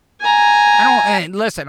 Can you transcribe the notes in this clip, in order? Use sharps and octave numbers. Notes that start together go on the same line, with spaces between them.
G#5 A#5